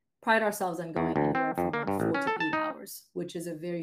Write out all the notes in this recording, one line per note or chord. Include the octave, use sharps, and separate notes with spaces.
E2
D2
C4
F2
A#3
G2
A1
C#4
A4
A5
D#4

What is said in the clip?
pride ourselves on going anywhere from like four to eight hours, which is a very